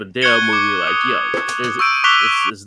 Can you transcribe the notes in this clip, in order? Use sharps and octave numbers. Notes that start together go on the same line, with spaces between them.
C#6 F#6 G#6 C#7 G7
D6
D#6
C#6 E6 G6 D7 D#7
C#6 D6 F#6 B6 F7 G7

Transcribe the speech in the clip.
and Dale movie. Like, yo, is it it's it's